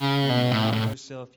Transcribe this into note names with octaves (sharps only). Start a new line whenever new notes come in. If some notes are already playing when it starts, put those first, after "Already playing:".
Already playing: C#3
B2
A2
A2